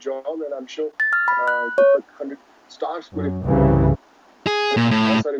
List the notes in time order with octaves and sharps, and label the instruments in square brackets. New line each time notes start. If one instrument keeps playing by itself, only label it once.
[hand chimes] A6
F6
B5
F#6
C#5
[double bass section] F#2
C2 G2 C#3 E3
[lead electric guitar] G#4
A#2
A2